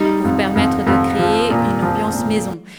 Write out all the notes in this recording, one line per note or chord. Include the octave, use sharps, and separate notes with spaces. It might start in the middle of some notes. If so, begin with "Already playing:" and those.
Already playing: G3 D#4
F2
F2
F2
F3
A#2
F3
A#2